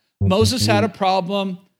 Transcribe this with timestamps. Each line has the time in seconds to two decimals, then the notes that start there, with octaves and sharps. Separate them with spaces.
0.21 G2
0.41 G2
0.60 G#2
0.68 A2
0.75 G#2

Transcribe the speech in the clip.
Moses had a problem